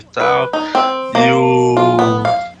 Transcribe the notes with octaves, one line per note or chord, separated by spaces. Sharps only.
B4
D#4
C4
A#3
F4
B3
F5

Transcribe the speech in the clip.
e tal. E o